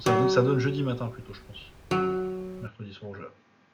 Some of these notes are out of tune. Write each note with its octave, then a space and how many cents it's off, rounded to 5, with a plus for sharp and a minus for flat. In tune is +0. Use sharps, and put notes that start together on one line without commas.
F#3 +40
F#3 +5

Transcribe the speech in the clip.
Ça donne, ça donne jeudi matin plutôt, je pense. Mercredi soir, je...